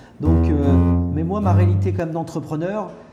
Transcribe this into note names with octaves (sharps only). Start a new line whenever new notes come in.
E2
F2
G2